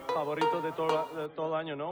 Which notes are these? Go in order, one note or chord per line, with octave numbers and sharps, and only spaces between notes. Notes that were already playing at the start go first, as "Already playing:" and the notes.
B4
A#4
A#4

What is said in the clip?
favorito de todo, de todo el año, ¿no?